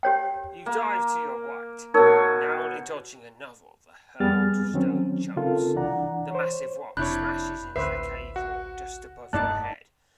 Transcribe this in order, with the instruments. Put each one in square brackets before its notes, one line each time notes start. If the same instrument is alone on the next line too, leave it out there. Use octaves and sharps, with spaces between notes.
[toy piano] G4 C#5 G5
[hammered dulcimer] A#3
[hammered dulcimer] B2 C#5 [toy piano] D#4 A#4
[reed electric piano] F2 G3 B3 G#4 F6 A6
D#3 F#3 C4 C#4
C#3 C4 D#4 F4 A4 A#4
C2 E3 D4 D5 F#5 A#5
C5 C#5
[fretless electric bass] F1 C3 [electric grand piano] D4 E4 C#5 [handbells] B5 F#6 G6
[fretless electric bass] A1 D2 [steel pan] B4 C5 [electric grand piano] E5 [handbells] C7
[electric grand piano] F#4 [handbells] F#5
[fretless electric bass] F1 G2 A#3 [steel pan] D#4 D5 A5 [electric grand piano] F#6